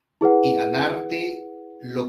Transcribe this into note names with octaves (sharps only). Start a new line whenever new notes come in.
E4 G#4 B4 F#5